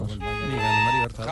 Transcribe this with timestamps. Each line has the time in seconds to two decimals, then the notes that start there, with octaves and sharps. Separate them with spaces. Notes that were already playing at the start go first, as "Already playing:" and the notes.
0.22 G#4
0.59 A5 A#5